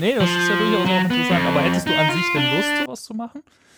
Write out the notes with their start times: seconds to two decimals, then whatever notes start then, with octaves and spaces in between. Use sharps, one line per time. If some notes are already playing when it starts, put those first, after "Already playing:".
0.21 F3
0.86 F#3
1.10 B3
1.31 F2
1.87 D#4
2.09 F4
2.36 D4